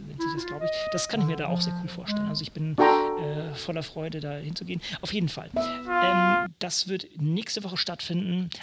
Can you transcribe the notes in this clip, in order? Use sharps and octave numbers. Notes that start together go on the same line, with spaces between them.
E4
F4
D#5
D3
F3
G#3
D4 F#4 A4 G5 A#5 C6
B3 E5
F4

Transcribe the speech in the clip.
sich das, glaube ich. Das kann ich mir da auch sehr cool vorstellen. Also ich bin äh, voller Freude, da hinzugehen. Auf jeden Fall. Ähm, das wird nächste Woche stattfinden.